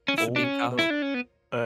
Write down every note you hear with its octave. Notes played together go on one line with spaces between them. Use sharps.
C#4
E4
D4
C#4
E4
D4
C#4
B3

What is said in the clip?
E subir em carros.